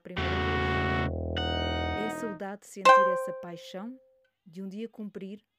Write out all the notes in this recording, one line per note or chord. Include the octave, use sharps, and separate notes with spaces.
E1 E2 C#3 A3 F#4
D#4 F#5
C5 G5